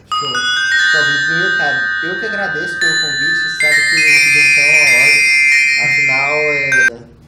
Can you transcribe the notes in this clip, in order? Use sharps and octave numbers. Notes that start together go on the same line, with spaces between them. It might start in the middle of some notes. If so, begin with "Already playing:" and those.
D#6
D#6
F#6
G6
A#6
A6
A6
C7
A#6
D#7
D7
C7
D#7
D7
C7
D7
A#6
G6